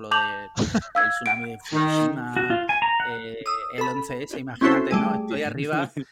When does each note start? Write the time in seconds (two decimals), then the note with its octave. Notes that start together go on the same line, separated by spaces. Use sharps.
0.11 A5 D6 G6 F7 F#7
0.95 F5 E6 G#6
1.26 F#5 D7
1.73 D#3
2.37 F#4
2.50 F4
2.69 G#5
2.82 A#5
3.00 F#5
3.46 D#6 E6
3.78 A4 B5
4.61 C4 C#4 E4 F#4 A4 C5
4.91 G3 A3 G#4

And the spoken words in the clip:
lo del el tsunami de Fukushima, eh, el 11S, imagínate, ¿no? Estoy arriba.